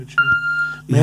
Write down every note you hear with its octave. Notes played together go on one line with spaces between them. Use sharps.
F6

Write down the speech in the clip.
očmi. Meni